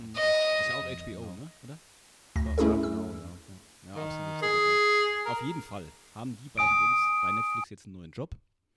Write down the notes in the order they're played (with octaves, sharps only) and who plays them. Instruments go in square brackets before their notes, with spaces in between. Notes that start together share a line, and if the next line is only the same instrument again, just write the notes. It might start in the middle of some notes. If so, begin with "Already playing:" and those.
[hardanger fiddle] D#5
[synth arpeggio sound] D2 A#6
A3 C#4 E4 G#4 A4
E6
[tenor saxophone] D#3
G#4
A#4
[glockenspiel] G#5 D#6 D7